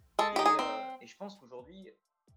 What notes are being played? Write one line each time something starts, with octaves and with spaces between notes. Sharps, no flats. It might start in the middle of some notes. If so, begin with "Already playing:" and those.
G#3 A4
D#4 G4
G#4
C4